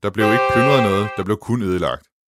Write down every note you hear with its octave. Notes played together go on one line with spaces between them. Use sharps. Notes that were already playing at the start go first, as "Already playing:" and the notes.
G4 C5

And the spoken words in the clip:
Der blev ikke plyndret noget, der blev kun ødelagt.